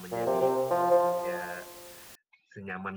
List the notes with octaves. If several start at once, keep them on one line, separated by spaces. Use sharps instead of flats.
A#2
C3
C3
F3
F3